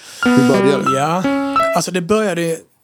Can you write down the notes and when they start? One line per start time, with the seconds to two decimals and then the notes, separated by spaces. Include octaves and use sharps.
0.23 B3 F6
0.54 G3
0.86 E6
1.24 C#4
1.56 E5 E6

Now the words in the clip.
hur började det? ja, alltså det började,